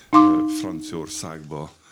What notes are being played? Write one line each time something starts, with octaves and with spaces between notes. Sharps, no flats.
D#4 F5 C6 D6